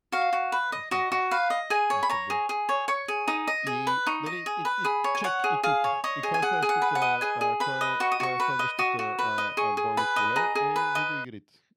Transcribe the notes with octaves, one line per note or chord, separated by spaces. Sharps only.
F#4 F5
F#4
B4
D#5
F#4 D#5
F#4
B4 F5
D#5
G#4 G#5
C#5
B5
C#5 A#5
G#4
G#4
C#5
C#5 C#6
G#4
D#4 D#6
D#5
G#4
B4
D#4 C#6
D#5
G#4
B4
G#4 B5
C#5
G#5
C#5 F#5
G#4
G#4 F5
C#5
C#5 D#5
G#4
G#5
G#4 F#5
G#4
F#5
B4
F#5
D#5
G#4 G#5
G#4
B4 B5
D#5
F#4 C#6
D#6
F#4 C#6
B4
D#5
F#4 D#6
F#4
B4
D#5
G#4 C#6
G#4
B4 B5
D#5
G#4 A#5
G#4
B4
D#5